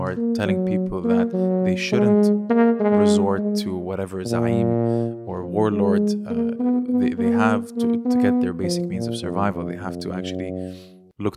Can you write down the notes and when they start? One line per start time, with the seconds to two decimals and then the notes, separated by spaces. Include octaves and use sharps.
0.17 A#3
0.46 F#3
1.04 A#3
1.33 F#3
1.92 G#3
2.50 A#3
2.80 G#3
3.38 G#3
4.25 A#2
5.43 F3
5.72 G#3
6.30 A#3
6.59 B3
6.89 B3
7.18 A#3
7.76 A#3
8.05 B3
8.64 F3
8.93 A#2
9.23 F2
9.52 F2
9.80 F2
10.10 F#2